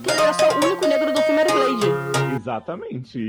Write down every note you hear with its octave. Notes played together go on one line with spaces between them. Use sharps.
F5
F3 D#5
D#5
F3
C#5
D#4
D#4
F3 G#4
C#3
C#3 A#4